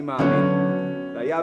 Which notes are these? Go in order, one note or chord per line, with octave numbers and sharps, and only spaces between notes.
D3 F#3 B3 C#4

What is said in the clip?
מאמין. זה היה